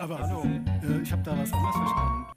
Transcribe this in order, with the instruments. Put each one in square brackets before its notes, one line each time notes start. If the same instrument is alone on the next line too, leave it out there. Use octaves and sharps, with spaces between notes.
[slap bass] F#2 [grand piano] F#5
[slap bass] D#3 A#3 C#4
F#2
D#3 A#3 C#4
F#2
F3 A3
[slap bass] F#2 [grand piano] A#5
[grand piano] C6
[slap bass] F3 A3 [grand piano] C#6
[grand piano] C6
[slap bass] C2 [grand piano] C#6